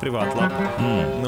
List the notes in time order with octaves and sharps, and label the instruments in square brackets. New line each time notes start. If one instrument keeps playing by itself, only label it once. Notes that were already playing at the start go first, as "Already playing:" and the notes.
Already playing: [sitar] A#2
[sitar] C3 [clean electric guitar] G3
[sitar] C3 [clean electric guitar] F#3
[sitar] C3
[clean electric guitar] G3
[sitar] A#2
C3
[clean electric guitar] G3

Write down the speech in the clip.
privāta lapela. Mm.